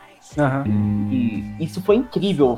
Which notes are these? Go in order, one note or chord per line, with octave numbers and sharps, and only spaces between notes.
G#2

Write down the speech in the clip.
Aham. E isso foi incrível.